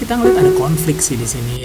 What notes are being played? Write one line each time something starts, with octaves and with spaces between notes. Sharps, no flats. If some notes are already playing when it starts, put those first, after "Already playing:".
F#4
F#4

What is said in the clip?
kita ngeliat ada konflik sih di sini